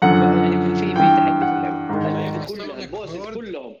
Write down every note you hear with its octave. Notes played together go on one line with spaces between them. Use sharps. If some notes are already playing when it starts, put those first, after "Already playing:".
F#2 D3 F3 F#5
G2 E3 G5
F#5
G#2 D#3